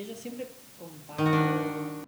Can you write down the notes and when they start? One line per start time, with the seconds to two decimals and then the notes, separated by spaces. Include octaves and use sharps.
1.18 D#3
1.26 F#4
1.33 D4